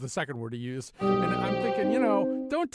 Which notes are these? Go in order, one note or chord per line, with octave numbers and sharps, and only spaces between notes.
B1 G3 G4 D#6
C5
C4 D#4